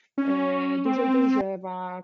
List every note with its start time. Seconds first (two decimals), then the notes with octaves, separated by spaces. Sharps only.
0.18 C#4
0.85 C4